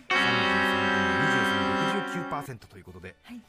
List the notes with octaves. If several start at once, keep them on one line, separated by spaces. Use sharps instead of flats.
G3 C4 C#4 F#4 G6